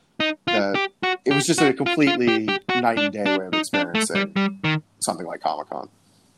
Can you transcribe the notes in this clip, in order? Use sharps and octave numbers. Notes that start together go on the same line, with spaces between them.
D#4
F4
G4
F#4
G4
F#4
F4
F4
G4
G4
F#4
D4
D4
D#4
D4
A3
G3
G3
D#3